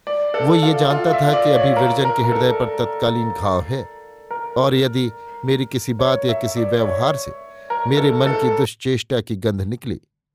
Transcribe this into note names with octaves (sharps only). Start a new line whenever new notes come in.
D5
A4
F4
F4
E5
D5
C#5
A#4
A#4
A#4
A4
A#4
C#5
E5
D5
C#5
A#4
A4
A4